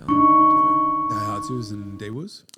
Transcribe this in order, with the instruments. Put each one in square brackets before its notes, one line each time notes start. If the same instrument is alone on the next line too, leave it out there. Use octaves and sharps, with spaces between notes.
[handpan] D4 D#4 [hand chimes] C#6